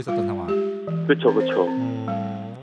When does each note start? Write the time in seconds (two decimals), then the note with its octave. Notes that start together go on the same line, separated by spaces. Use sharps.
0.08 G3 F4
0.48 G#3 G4
0.87 E3
1.28 C4 A#4
1.40 C5
1.52 A#4
1.68 C4
2.08 G3